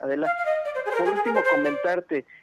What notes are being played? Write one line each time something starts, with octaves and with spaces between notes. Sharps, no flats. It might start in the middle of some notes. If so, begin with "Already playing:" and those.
F5
F5
D#5
D5
C5
G#4
C5
A#4
G#4
G#4
A#4
C5
C5
D5